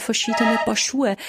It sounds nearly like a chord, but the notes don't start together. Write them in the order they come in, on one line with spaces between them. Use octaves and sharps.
G#5 E5 A#5 D#5